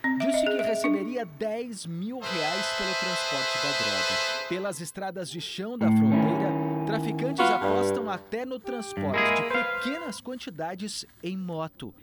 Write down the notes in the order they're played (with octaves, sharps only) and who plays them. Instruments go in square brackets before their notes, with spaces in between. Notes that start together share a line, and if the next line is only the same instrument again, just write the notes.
[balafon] C4
E5
D#5
G#4
E5
D4
[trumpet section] G#4 A4 B4 C5 E5
[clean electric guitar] A2
D#3 C#4 E4
[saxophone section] B3 F4 F#4
G2
[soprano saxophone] G4
[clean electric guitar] G2
[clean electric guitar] G#3 E4 G#4 [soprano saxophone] A#3
[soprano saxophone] B4 [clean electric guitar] C5 F5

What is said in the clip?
disse que receberia 10 mil reais pelo transporte da droga. Pelas estradas de chão da fronteira, traficantes apostam até no transporte de pequenas quantidades em moto.